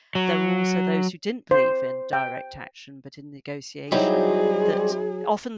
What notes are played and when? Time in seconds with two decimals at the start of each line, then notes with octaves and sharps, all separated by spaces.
0.15 F#3
1.51 C5
2.13 G5
3.92 F#3 G3 C4 D#4 E4 F#4 G#4